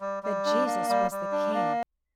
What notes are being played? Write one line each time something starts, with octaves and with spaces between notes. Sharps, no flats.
G3
G3
D4
A#3
G3
G3
D4
A#3